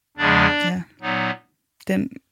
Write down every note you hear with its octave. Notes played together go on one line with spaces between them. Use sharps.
E2 C#3 F3 G#3 D4 D5
A#2 F#3 B3 D#4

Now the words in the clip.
ja, den,